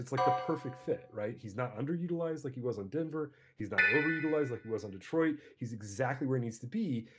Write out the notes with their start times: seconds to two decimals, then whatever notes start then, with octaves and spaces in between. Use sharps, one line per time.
0.17 C5 F#5 B5 D6 G6
3.78 F#6 A6 B6 C7 D7 D#7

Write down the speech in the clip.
It's like the perfect fit, right? He's not underutilized like he was on Denver. He's not overutilized like he was on Detroit. He's exactly where he needs to be.